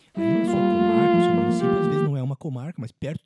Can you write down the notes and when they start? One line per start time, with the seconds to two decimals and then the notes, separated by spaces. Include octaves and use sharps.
0.17 G3 E4
0.35 A#3
0.53 G3 F4
0.72 A3
0.89 A3
1.13 F3
1.38 A#3
1.62 G4